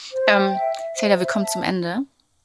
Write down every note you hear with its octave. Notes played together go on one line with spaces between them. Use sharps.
C5
G5
E5
E5
C5
E5
A5